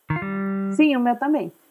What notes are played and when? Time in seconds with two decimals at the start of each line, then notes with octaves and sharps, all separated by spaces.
0.10 D#3
0.16 F4
0.22 G3